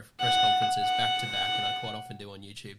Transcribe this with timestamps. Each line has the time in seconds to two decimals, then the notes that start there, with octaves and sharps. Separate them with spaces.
0.20 F#5
0.83 F#5